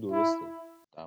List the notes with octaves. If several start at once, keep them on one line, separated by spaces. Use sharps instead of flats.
E4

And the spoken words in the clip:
درسته در